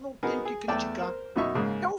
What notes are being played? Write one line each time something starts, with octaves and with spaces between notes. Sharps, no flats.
B3 D#4 F#4 G#4 A#4
G#4
E2 A3 D5 G5 A5
A#4 C5
F#2 B2 D#4 E5 C#6 D#6
G#2 C#3 A#3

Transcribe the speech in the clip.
não tenho que criticar. É o